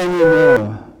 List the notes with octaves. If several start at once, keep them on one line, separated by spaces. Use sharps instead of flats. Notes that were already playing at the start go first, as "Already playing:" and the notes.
B4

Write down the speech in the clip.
anymore.